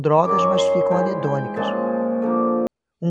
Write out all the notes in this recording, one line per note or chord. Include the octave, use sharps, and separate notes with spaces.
F#2 D#3 F#3 D6
C#6
C6
G#2 E3 G3 G5
G5
A#2 F3 G#3 C#4 A5
D3 F3 A#3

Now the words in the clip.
drogas, mas ficam anedônicas. Um